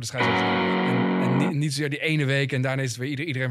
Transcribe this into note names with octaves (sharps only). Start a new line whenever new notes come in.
F#3 A#3 C#4 D#4 F#4 B4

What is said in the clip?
de scheidsrechters nodig. En, en niet, niet zozeer die ene week en daarna is het weer ieder, iedereen